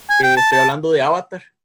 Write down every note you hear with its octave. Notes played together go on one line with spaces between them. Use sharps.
G#5
G5
A5
A5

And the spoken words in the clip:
eh, estoy hablando de Avatar.